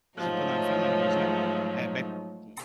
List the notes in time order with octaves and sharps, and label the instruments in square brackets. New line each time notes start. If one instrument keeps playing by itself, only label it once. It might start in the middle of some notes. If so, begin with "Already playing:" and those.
[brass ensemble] G#2 F#3 [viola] F3 [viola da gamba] A3 D#4